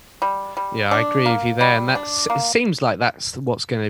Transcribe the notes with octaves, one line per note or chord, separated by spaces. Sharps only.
G3
G3
D4
A#3
G3
D4
A#3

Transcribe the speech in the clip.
Yeah, I agree with you there, and that's it seems like that's what's going to